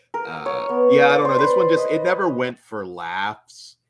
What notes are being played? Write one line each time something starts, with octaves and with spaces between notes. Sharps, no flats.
A#4
C#5
B3
D5
C5
B4
D#5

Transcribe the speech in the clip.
uh, yeah, I don't know. This one just it never went for laughs.